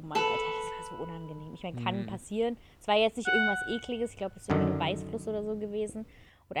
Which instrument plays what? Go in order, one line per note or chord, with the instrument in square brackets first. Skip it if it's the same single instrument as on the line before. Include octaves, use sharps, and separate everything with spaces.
[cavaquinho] A4 B4
[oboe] F#5
[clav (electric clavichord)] F#2 D3 D#3